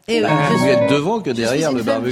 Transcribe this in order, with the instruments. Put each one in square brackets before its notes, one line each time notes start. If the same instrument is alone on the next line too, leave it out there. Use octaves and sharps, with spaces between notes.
[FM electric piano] D#4
[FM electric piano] D#3 D#4 [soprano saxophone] C#5 [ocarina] A#5
[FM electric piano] F#3
[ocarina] D5 [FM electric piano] E5 G5
[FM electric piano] C#4 A#4 [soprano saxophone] B4